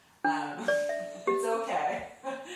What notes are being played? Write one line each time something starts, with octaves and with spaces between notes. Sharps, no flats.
D4
D5
E5
G4